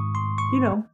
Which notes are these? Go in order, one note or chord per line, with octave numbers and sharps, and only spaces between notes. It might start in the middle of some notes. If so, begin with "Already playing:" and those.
Already playing: G#2 D#3 G#3 C#6 D#6
C6
C#6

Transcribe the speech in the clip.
you know,